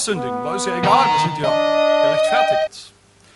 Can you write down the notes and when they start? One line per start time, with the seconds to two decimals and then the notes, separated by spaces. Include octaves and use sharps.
0.15 B3
0.84 D#3 A#5
1.44 D4 D#5
2.29 G5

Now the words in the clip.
sündigen, weil es ja egal, wir sind ja gerechtfertigt.